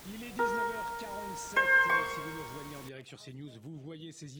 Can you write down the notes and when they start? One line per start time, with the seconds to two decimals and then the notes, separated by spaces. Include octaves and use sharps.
0.39 A#4
1.56 C5
1.89 C#6